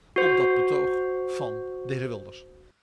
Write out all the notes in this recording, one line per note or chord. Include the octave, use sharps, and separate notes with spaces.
F#4 C5